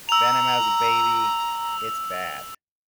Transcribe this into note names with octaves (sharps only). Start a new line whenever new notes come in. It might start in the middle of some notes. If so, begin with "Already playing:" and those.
A#5 E6 F7